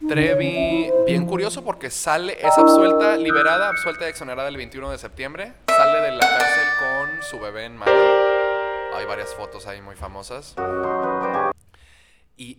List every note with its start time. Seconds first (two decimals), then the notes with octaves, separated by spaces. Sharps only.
0.01 D#4
0.14 D3
0.27 C#5
0.42 C#4
0.55 E5
0.68 E4
0.86 C5
1.08 F3
2.43 D5 D#5 G5 A#5 E6
2.57 D4 E4 A#4 D#5 C#6 E6
3.28 D#6 E6 F#6 G6
3.72 C#7
5.68 E5
6.22 F#5
6.40 D5
7.86 G4 A#4 C5 D5
10.57 F#2 F#3 F#4 D#5
10.83 D#4 C6
11.02 D#4 B4 D#5
11.21 C5 D5 G5 A#5
11.33 C#3 G4 G#5 C#6